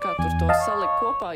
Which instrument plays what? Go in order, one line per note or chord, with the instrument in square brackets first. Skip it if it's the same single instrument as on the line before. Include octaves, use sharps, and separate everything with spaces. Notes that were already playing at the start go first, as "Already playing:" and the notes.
[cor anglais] D5
[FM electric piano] E2 [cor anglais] G#5
[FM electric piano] D#5 F5 A5
[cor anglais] C#5